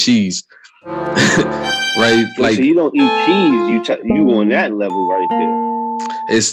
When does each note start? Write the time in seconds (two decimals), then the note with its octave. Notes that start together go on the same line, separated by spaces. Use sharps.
0.84 D2 A2 F3
1.63 G5 G6
2.98 A3 B3 A4 G#5 A5
3.50 F4
4.09 G#3
4.90 A5
5.31 A#3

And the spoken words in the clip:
cheese, right? like so you don't eat cheese. You t- you on that level right there. It's